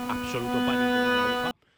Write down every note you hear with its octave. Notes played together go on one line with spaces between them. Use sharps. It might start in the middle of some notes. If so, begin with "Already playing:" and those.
Already playing: B3
B3